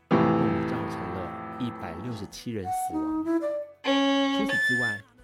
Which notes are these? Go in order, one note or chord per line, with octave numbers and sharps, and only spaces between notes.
F2 A2 C3 E3
F#5
D#4
E4
D5
C#4
A6